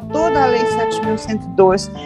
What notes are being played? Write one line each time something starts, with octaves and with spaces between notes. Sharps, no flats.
A4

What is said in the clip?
toda a Lei 7.102